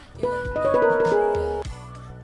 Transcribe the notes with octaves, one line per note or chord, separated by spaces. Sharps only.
B4
D#5
C#5
B4
A#4
A#4
G#4